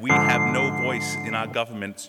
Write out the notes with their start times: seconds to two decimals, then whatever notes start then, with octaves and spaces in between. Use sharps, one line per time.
0.09 G#2 D3 F3 C7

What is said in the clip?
we have no voice in our governments